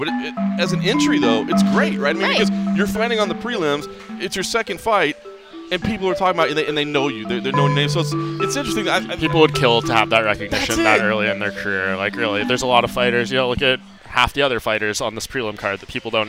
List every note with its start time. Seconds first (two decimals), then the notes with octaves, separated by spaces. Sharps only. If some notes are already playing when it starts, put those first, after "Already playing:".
0.08 B3
0.37 G3
0.66 E3
0.94 D4
1.23 B3
1.52 G3
1.80 A4
2.09 E4
2.38 G3
2.67 G3
2.95 A4
3.24 A3
3.53 B4
3.82 G4
4.09 A3
4.39 A3
4.67 B4
4.95 D5
5.25 G4
5.53 E4
5.82 A3
6.10 D5
6.39 G4
6.68 A4
6.97 E4
7.25 G3
7.54 D3
7.82 A4
8.12 E4
8.40 G4
8.68 E4
8.97 A3
9.26 D3
9.54 G4
9.84 E4
10.12 D5
10.40 B4
10.69 E4
10.98 G3
11.26 D5
11.56 B4
11.83 G3
12.13 D4
12.41 B3
12.70 G3
12.98 G3